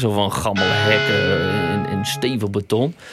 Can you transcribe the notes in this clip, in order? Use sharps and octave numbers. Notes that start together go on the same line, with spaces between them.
C#3 G#4 E5 F#6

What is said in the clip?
Zo van gammele hekken en, en stevig beton.